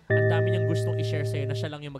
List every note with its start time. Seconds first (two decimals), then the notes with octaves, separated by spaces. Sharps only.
0.10 A2 G4 D#5 A6 A#6